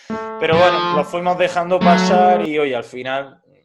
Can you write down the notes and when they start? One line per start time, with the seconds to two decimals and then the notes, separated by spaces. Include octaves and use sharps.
0.10 A3
0.53 F3
1.81 F#3 A3
2.09 G#3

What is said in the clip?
Pero bueno, lo fuimos dejando pasar y hoy al final